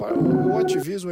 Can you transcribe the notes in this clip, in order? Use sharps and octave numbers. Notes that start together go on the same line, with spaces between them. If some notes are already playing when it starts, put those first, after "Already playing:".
F4
C#4
D#3
C4
F#4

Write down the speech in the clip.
O, ativismo